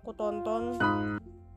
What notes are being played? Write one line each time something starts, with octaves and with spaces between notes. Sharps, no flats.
F4
G#2 B5 D#6 F#6